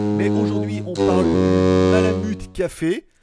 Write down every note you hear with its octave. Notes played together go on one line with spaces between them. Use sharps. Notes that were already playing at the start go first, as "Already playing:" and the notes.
Already playing: G#2
G2
F#2
E2
F#2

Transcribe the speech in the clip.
Mais aujourd'hui, on parle du Malamute Café.